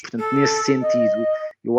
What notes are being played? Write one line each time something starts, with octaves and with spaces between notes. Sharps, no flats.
A4
D#5